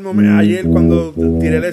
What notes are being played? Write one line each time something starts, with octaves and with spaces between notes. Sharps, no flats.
G#2 G#3
E2
E2